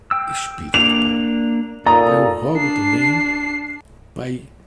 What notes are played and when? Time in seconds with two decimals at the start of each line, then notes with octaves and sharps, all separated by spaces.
0.11 G5 E6
0.74 A#3 D4 F7
1.86 A#2 A4 A#5 D#6
2.54 D4 C7